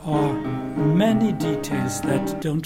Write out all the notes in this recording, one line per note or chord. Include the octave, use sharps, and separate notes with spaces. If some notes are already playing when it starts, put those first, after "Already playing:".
D#3 G#3 D#4
C3
D#3 G#3 D#4
C3
D#3 G#3 D#4
G2
D#3 G3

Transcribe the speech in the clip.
are many details that don't